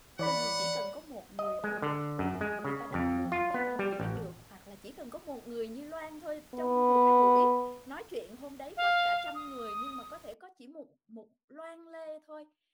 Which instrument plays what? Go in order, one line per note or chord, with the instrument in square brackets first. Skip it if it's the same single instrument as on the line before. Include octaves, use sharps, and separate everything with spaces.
[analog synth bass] E3 [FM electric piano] C#5 D5 B5 [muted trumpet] F#5
[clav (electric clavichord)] D#5
G#3
D3
F#2
G#3
C#3
F2
F4
B3
G3
A1
[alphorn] B3
[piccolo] F5
D#6